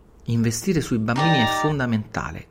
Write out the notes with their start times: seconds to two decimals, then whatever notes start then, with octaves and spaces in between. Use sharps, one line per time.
1.16 D#4 G4 D5 A#5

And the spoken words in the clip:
Investire sui bambini è fondamentale,